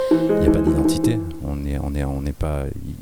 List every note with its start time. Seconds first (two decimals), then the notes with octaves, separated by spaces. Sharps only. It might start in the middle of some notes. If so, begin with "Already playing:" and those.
Already playing: C5
0.11 E3
0.29 G#3
0.48 E3
0.67 E3
0.85 E3
1.04 E3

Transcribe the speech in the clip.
il y a pas d'identité. On n'est on est, on n'est pas